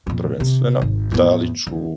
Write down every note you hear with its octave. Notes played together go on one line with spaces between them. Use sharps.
F2 A#2
C3
G#1
E2 A2
D2